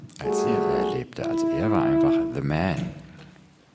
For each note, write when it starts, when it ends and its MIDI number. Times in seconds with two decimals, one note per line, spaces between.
0.25 0.98 55
0.25 0.98 57
0.25 0.98 66
0.25 0.98 68
1.22 2.37 64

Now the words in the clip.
als sie ja. äh, lebte. Also er war einfach the man.